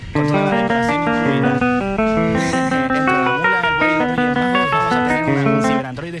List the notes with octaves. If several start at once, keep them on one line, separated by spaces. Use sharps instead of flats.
D3
G3
A#3
A#3
D4
A#3
C#3
B3
B3
G3
A3
E3
C4
C4
C4
C4
F#4
B4
A#4
A#4
D#4
B3
B3
B3
C#5
A4
B3
D#4
C#3
A3
C4